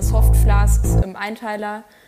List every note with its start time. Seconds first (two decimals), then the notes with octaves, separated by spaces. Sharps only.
0.02 A1
0.84 A1